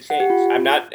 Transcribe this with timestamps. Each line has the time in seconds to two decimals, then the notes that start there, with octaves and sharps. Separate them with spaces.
0.10 F#5
0.20 G4
0.30 F4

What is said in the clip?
change. I'm not